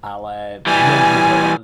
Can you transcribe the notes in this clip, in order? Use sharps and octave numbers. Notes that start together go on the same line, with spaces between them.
E3 G3 G#5